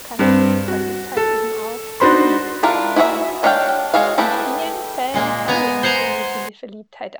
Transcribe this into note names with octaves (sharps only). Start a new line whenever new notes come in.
G2 C4
F#4
A4
D4 D#4 F#4 C5 B5 C6
D4 E4 F4 A#4
E4 F#4 G#4 C#5 E5
G#3 D4 C#5 F5 G5
G#3 F#4 G#4 C#5 F5
A3 E4 G4 G#4 B4
A#2 G#3 A#3
B3 G#5 A#5
C5 F#5 G#5 A#5